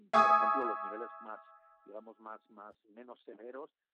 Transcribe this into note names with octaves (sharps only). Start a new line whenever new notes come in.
E5 G#5 C#6 D#6